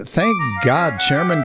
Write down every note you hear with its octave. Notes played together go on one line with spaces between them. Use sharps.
D6
A#5
F5
C#4
F#5
G4
E5